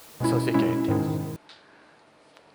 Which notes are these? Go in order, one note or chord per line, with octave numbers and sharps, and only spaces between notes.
B2 G#3 C#4 E4
B2 G#3 C#4 E4
G#2 D#3 G#3